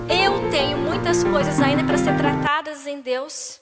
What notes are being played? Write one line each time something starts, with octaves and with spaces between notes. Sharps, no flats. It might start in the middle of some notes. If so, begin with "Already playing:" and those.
Already playing: A#2
F3 A4
C5
A#2 A#4
F3 A4
A#2 G4
F3
A#2
F3
G3
D#3
C3
C3
G3 F4
D#3 G4
C3 A4